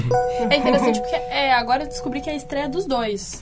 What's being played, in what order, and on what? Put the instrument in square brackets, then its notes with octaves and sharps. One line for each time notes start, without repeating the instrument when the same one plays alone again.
[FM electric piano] B4 F#5